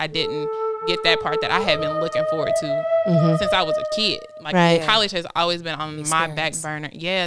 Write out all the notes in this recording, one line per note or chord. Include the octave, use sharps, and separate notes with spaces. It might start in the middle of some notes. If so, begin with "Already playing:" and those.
A4
D#5
E5
D#5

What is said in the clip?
I didn't get that part that I had been looking forward to mm-hmm. since I was a kid. Like Right. college has always been on my back burner. Yeah,